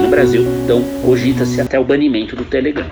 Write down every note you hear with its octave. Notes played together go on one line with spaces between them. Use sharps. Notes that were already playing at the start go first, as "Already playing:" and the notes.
Already playing: F#4
B2
C#4
C#4
B2
B2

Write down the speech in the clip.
no Brasil, então cogita-se até o banimento do Telegram.